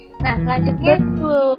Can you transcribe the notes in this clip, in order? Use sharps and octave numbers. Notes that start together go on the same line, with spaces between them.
G1 C#2
D1 A#1 E3
F#1 G2 E3
C2
G1 F3 A#3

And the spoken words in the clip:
Nah selanjutnya Betul.